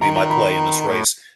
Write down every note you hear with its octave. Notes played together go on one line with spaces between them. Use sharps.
D#3 A#5
A#5
B5
A2